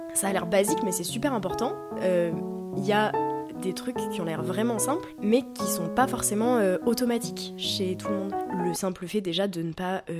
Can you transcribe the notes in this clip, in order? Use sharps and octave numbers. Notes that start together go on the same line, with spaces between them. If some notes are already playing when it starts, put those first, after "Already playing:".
Already playing: E4
A3
F#3 A4 A5
C#3
E4 G#4 G#5
A3
F#3
C#3
D#4 A4 A5
B3
G#3 A4 A5
B2
D#4 B4 B5
B3
G#3 C#5 C#6
B2
D#4
B3
F#3
G#2
D#4 C#5 C#6
F#4 F#5
B3 A5
G#4 G#5